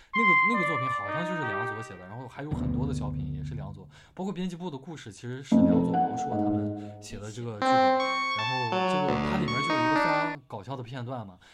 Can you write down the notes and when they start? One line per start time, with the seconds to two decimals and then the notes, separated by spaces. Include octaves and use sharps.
0.14 C6
0.54 D5
1.07 D#4
1.43 G4
2.51 F#1 D2 B2
5.52 F2
5.72 A4
5.94 F#5
6.32 G#2
7.62 C4
8.00 C#6
8.39 A5
8.72 F#3
9.08 D2
9.48 C#6
9.70 D#4
9.96 D4